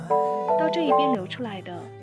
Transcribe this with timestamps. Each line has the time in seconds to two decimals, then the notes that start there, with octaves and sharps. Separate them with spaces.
0.10 A4 D5 F#5 B5
0.48 B4 E5 A5
0.87 A4 D5 G5 C6